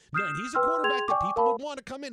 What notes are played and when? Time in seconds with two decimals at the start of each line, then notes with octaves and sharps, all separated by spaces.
0.14 D#6 F6 G6 C7 E7
0.55 B4 G5 C6 E6 F6
0.83 G#4 G5 C6 G#6 F7
1.08 D5 G5 G#5 C#6 D6
1.36 A#4 F5 A5 B5